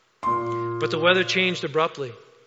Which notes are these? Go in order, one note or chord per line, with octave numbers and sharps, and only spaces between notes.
A#2 C6